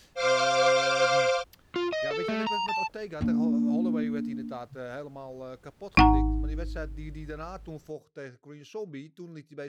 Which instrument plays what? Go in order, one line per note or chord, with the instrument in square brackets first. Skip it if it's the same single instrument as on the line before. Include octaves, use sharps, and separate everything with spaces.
[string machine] C5 F5 D6 F6
[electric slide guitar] F4
D#5
A4
A3
A#5
A5
[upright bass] A#3 D4
[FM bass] G#1 [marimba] D#4 F#5 A#5